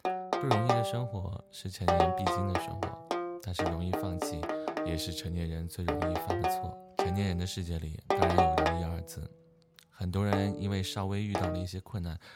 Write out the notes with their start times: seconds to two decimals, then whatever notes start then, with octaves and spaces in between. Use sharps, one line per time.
0.05 F#3
0.33 F3
0.51 F3
0.69 G3
1.88 G3
2.00 F#3
2.27 F3
2.55 E3
2.83 E3
3.11 F3
3.59 D#3
3.66 E3
3.93 D#3
4.22 D3
4.43 E3
4.49 D#3
4.68 E3
4.77 D#3
5.88 D3
6.02 D#3
6.15 E3
6.30 F3
6.44 F#3
6.99 G3
8.10 G3
8.22 E3
8.30 F3
8.38 F#3
8.58 D#3
8.66 E3
10.33 D3
11.35 E3
11.44 D#3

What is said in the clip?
不容易的生活是成年人必经的生活，但是容易放弃也是成年人最容易犯的错。成年人的世界里当然有容易二字，很多人因为稍微遇到了一些困难，